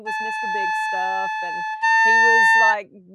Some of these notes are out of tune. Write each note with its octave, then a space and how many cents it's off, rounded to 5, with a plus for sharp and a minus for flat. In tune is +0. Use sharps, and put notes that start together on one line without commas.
A5 -25
A5 +40